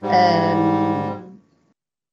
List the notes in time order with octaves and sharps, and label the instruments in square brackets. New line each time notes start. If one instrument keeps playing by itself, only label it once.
[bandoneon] G#2 G3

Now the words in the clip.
um,